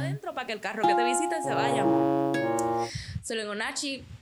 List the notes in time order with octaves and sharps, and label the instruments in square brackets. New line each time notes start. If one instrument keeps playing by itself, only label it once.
[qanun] F4 [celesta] G#5
[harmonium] A#2 [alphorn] C#3
[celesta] E4
[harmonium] A#2 [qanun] C#5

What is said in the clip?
adentro para que el carro que te visite se vaya. Se lo digo, Nachi,